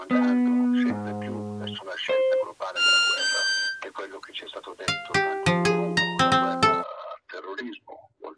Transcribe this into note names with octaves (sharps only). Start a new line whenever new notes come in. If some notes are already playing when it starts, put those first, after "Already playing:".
B3
G#2
C5
F6
G6
F5
G4
F3
G#4
A#5
C4
C4
A4